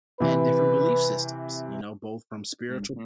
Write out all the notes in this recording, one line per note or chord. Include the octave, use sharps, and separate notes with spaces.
C3 E3 B4